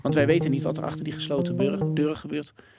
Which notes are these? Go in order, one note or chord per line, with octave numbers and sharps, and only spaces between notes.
D#3
A#2
D3
D#3
F3
G3
D#3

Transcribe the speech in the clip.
Want wij weten niet wat er achter die gesloten deuren gebeurt.